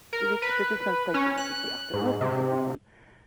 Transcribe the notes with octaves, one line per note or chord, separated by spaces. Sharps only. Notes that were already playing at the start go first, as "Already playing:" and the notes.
A#4
B4
C#4
F#6
G#2
C3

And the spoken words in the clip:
jy weet dit is nou tyd om 'n bietjie agteroor te sit en so aan.